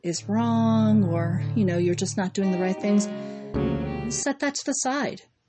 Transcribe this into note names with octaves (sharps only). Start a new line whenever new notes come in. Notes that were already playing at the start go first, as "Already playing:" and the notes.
A2 D3
D#4 G4
F#3 G#3
C#3
D2 C#3 F3 F#3 A#3
B2 G4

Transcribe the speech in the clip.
is wrong or, you know, you're just not doing the right things, set that to the side